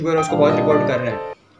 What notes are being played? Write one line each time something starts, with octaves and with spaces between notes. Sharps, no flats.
G5
A#2 G3 D4 F5
D#5
D5
C5
A4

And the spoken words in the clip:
हो रहा है उसको बहुत रिपोर्ट कर रहे हैं।